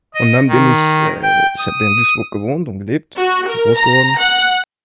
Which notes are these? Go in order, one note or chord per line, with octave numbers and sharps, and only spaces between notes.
D#5
D#3
G5
D#6
F#4
A#4
A#5
F#5